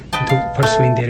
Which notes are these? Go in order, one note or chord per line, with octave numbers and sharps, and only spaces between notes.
B4 D#5 G5 A5
F5
A3 A5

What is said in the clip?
into pursuing their